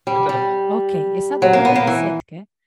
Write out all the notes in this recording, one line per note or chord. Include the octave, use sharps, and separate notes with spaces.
G3
G3
F#3
A#3
B3
A#3
E3